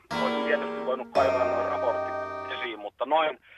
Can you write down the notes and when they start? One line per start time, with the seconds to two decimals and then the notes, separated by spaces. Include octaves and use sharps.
0.11 E2 A3 A#3 E4 G4 A#4
1.15 F#2 A#3 D#4 G4 A4 D#5 G5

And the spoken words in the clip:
olisin tietysti voinut kaivaa noin raportit esiin, mutta noin,